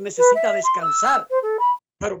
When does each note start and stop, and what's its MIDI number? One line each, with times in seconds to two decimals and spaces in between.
0.18 0.32 71
0.35 0.60 76
0.64 0.77 84
0.82 1.18 88
1.30 1.39 72
1.42 1.57 69
1.59 1.71 83